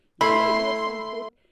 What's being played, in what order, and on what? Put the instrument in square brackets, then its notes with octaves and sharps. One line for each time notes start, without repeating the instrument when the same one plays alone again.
[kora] A3 E4 [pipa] B5 [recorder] C6